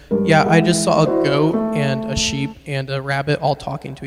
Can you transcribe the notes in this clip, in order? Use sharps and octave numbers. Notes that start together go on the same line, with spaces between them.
G2 A#4
E3 G#3 F#5
E4 F#4 C5 D5
A3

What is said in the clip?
yeah, I just saw a goat and a sheep and a rabbit all talking to